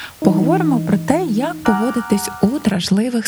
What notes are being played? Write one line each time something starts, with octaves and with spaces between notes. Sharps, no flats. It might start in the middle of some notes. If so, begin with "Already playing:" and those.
E3 D#4
F#5 G#5 A#5 D6 F6 F#6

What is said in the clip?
поговоримо про те, як поводитись у дражливих